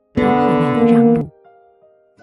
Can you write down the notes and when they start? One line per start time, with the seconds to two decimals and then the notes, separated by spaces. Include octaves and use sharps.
0.17 D3 B3
0.76 A#3